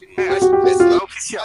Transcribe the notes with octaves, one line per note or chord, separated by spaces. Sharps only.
F#4
G4
F#4
G4
F#4
F4